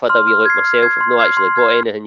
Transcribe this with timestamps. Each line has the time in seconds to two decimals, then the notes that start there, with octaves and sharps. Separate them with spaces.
0.09 C6 F6
0.27 F6
0.45 G#6 C7
0.65 F6
0.83 G#6 C7
1.01 C6
1.19 F6 G#6 C7
1.37 C6
1.56 F6 G#6 C7